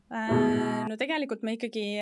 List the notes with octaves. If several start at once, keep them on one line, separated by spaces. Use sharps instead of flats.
B2 G#3 B3 E4